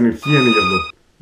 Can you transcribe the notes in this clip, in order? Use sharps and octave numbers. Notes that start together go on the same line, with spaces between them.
D#6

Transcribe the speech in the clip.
energía en ellos dos